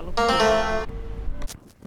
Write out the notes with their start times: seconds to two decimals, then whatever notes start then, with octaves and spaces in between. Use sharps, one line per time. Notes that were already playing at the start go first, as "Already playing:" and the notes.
0.18 A#3
0.29 C4
0.40 A3